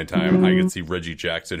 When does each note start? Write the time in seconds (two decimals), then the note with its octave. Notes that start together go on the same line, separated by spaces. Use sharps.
0.15 F#3
0.31 F#3